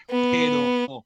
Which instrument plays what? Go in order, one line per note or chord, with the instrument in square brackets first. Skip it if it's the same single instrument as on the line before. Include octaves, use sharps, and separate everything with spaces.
[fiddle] B3